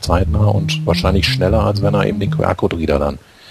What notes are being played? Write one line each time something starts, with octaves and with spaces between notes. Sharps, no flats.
D1
D#2
G#2
D#3
F3
D#2
C3
D#2
G#2
D3
G#3
D#3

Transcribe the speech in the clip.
zeitnah und wahrscheinlich schneller, als wenn er eben den QR-Code-Reader dann